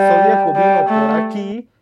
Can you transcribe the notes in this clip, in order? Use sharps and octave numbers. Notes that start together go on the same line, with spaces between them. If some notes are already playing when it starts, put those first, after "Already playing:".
Already playing: G3
G3
A3